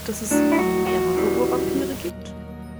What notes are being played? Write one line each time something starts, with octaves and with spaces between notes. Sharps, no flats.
A2 F#3 D4
E4
F#4
F#4
F#2 E3 G3